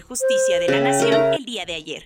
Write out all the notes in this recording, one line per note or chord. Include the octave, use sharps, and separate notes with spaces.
C5
C#3 E5
G5
A3 A#4
E5 A#5